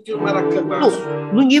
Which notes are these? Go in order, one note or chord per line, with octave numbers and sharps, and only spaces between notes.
D3 E3 E4 G4 A4
F#3 E4 G4 A#4
D3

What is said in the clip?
que o Maracanã. Não, ninguém